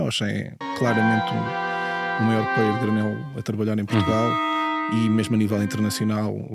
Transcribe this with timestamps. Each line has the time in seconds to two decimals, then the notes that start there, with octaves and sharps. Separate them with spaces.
0.61 C#4 A#4
0.86 F3 B3 G5
1.45 G4
2.38 C4 G4
3.88 D#4 E5
5.47 C4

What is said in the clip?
A Oxan é claramente o, o maior player de granel a trabalhar em Portugal. Uhum e mesmo a nível internacional